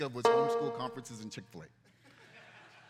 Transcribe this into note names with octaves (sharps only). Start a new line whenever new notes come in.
A#3